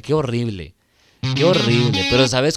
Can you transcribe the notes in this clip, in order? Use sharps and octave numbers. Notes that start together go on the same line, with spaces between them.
C3
C#3
G#3
C#3
C#4